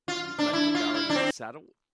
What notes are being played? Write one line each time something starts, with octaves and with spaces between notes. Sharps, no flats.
F4
D4
E4
F4
E4
D4
C4